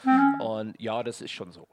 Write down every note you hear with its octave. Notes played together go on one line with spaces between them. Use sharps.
C4
C#4